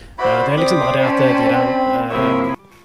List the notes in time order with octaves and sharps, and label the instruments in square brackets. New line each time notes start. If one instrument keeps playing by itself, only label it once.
[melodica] E4 F#4 B5 [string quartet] C5 D5
[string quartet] C3 [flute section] C5 D5 G5 [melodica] B5 D6 D#6
[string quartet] C#4 A5 [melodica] B5
[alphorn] C4
[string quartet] C3 F3 E4 [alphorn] A#3 [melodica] C#5 E5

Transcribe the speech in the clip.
Eh, Det er liksom bare det at eh, de der eh,